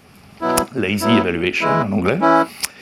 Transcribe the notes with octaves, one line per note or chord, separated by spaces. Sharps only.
B2 F#3 B3 E4
F#3 B3 E4
E3 G#3 E4
E3 C#4 E4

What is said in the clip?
lazy evaluation en anglais.